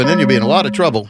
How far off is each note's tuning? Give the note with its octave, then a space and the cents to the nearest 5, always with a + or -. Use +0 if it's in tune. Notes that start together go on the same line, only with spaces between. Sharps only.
G#3 -5